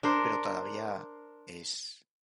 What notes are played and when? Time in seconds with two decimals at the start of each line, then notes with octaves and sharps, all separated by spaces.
0.03 D4 A#4 C5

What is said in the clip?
pero todavía es,